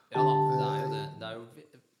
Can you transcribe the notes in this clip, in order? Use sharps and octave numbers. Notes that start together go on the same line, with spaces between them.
D3 G4 A5